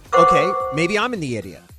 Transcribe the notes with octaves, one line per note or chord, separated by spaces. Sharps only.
C5 F#5 C#6 D6 E6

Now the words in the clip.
okay, maybe I'm in the idiot.